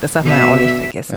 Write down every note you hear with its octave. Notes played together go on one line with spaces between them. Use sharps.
B2 D3 E5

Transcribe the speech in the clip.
Das darf man ja auch nicht vergessen.